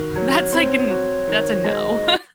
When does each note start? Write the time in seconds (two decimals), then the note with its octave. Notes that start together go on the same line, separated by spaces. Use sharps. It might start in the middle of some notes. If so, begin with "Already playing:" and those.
Already playing: D#3 F#4
0.16 F#3 C#5
0.53 C4
0.90 F#4
1.28 D#3
1.64 G#3 D#5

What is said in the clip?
that's like an that's a no.